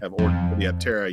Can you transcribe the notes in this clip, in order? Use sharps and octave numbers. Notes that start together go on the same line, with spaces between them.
F2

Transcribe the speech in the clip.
have ordered for the Aptera.